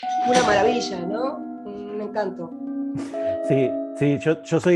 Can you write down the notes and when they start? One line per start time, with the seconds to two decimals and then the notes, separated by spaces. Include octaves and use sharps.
0.03 B3 F#5
0.18 D#4
0.33 D#4
0.49 G4
0.64 B3 F5
0.80 B3
0.96 D#4
1.11 B3
1.27 B3
1.43 B3
1.58 B3
1.74 B3
1.89 B3
2.04 B3
2.20 B3
2.36 B3
2.52 C#4
2.67 C#4
2.82 C#4
2.98 E4
3.13 G#4 E5
3.29 E4 D#5
3.44 C#4 E5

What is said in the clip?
una maravilla, ¿no? Un encanto. Sí, Sí, yo, soy